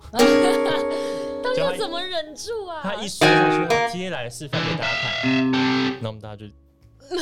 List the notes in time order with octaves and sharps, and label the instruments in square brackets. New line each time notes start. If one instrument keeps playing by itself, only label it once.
[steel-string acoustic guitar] C4 D4 G#4 A#4 C#5
[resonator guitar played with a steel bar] D#3 F#4 G#5
A#3
[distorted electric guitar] D3 E3
E5 F5
[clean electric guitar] C3
[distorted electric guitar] G4 A4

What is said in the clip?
到底要怎么忍住啊？他一摔下去，他贴来示范给大家看，那我们大家就